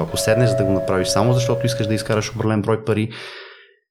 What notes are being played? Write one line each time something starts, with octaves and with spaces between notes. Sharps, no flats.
E4 F4 C#5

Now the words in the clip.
Ако седнеш да го направиш само защото искаш да изкараш определен брой пари,